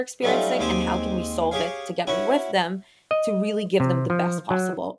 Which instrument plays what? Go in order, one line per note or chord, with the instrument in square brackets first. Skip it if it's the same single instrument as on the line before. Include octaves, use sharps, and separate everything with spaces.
[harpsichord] F#3 G3 A3 C#4 D#4 F4
D#2 G#3 C4 G4 C5 G#5
G4 G#4 C#5 F5
C#4 E4 F#4 C#5
[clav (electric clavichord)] D#5
C3
F3
F#3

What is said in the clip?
experiencing, and how can we solve it together with them to really give them the best possible